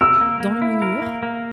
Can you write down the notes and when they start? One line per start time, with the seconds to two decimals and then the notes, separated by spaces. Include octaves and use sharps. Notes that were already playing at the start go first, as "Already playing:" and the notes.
0.01 A#4 E6
0.21 A#3
0.40 A#3
0.62 E4
0.82 A#4
1.02 A#3
1.23 A#3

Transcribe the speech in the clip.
minure.